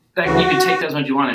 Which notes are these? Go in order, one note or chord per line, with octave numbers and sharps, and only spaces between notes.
D2 C#3 E3 F#4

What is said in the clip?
that you can take that as much as you want.